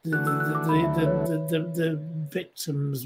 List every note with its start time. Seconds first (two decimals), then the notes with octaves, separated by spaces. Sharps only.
0.12 E3 A3 D4 F#4 F#6
0.27 E6
0.40 F#6
0.55 D6
0.69 D2 D3 F#3 A3 E4 B5
0.83 E5
0.98 B4
1.06 C#5